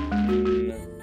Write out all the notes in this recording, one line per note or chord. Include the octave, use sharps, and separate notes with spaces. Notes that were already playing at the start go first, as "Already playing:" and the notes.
Already playing: D4
G#3
F#4
F#4